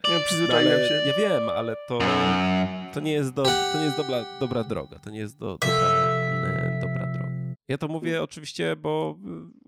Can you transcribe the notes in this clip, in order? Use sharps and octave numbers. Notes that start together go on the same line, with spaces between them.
D5
F#2
G4 F#5
C3 F3 A4 E5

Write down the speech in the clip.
Ja No, przyzwyczaiłem ale się. Ja wiem, ale to, to nie jest, do, to nie jest dobra, dobra droga. To nie jest do, dobra, e, dobra droga. Ja to mówię oczywiście, bo